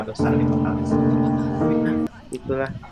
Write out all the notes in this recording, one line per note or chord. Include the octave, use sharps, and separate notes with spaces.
F1 D#2 D3
F1 D#2 D3
D#3 A#3 D#4